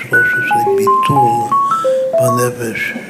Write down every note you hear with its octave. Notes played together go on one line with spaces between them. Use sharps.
F#6
F#6
G#5
G4
C6
G#5
C#6
E6
C5
E5
C#6